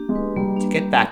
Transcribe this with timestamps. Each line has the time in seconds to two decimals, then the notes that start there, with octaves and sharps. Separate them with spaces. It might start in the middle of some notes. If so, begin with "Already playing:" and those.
Already playing: A#3 D4 G4
0.09 G#3
0.15 B4
0.36 G3 A#3
0.56 D4
0.77 G4